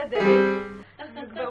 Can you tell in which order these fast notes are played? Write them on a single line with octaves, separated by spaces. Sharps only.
G#4 G3 C4